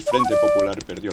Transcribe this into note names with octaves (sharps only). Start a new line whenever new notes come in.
D5
B5
C#6
F#5
D5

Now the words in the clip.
Frente Popular perdió